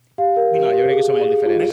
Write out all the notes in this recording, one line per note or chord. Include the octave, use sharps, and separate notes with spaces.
G4 F5
A#4
G4
G4
G#4
G#4
G#4
F4